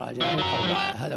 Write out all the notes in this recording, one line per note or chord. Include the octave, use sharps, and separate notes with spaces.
E3 F4
F#3 A#4
F3 F#3
G4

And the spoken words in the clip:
على جنائز أربعة هذا